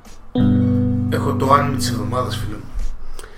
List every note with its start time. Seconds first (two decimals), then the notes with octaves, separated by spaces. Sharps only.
0.35 G2 B2 B3